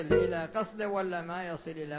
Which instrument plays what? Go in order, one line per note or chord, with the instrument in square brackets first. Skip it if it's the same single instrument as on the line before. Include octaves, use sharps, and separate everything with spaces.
[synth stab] G#1 G#3 F#4 A#4 B4 F6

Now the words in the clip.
إلى قصده ولا ما يصل إلى